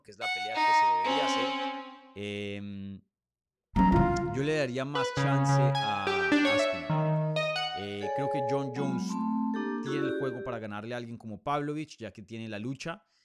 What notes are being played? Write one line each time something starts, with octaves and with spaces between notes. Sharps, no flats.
F#5
D#4
C4 C#4
F#3 C#4 A#5
D3 E4 F4
B4
C#3
C#3
G#5
G4
D4
C#5
E5
D#3
D#5
F#5
G#4 A4 C#5 D5 G#5
F#3 G#3 B3 F4
A3 C4 A5
A#3 D4 G4 A4
C#4 E4 F#4 G#4
G4 D5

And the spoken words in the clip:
que es la pelea que se debería hacer, eh, yo le daría más chance a Aspinal. Eh, creo que John Jones tiene el juego para ganarle a alguien como Pavlovich, ya que tiene la lucha.